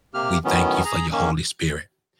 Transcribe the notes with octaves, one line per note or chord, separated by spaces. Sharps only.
C3 A#3 G4 F6
A2 D#3 F#3 B3 C#4
G#4 A#5
D#3 A#3 C#4